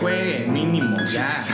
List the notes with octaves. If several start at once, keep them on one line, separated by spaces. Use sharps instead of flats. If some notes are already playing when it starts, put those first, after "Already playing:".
Already playing: A2 F#3 A3
F#6
A2 F3 G#3
F#6
G#6